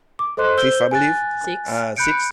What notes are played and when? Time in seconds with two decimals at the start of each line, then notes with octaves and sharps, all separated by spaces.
0.19 D6
0.37 A4 C5 D#5 C6 F#6
0.57 C5 E6 G6 G7
0.91 G#5 F#6 A6
1.96 B5 F#6 G6 C#7 D7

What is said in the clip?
5th, I believe. Six. Uh, 6th,